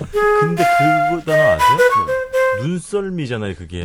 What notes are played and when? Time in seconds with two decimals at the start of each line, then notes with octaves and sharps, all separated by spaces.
0.14 G#4
0.58 F5
1.28 D#5
1.59 B5
1.78 B4
1.91 C#6
2.07 C5
2.33 C5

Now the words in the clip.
근데 그거 단어 아세요? 뭐요? 눈썰미잖아요, 그게.